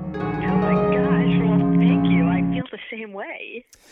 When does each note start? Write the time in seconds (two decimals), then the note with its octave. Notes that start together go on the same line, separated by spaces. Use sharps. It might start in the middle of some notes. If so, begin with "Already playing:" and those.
Already playing: D#2 D#3 F#3
0.14 G#4
0.19 A#1 F#4
0.34 G#4
0.48 F#3 A#4
0.62 D#5
0.75 C#2 D#5
1.03 F3
1.31 C#2
1.59 F3
1.88 A#1